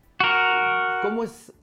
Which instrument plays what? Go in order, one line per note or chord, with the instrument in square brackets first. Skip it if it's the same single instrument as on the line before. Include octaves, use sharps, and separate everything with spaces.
[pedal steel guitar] F#4 A#4